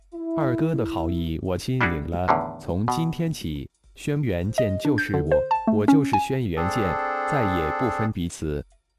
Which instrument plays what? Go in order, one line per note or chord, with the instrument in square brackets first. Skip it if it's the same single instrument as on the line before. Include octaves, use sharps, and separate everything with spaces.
[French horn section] E4
[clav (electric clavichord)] G3 D4 E4 F#4 G#4
E2 A2 D3 D#3
B2
[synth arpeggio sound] D#5
D4
G6
D3
C5
A5
A3
C#4
G#5
[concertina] C4 D4 G#4 A4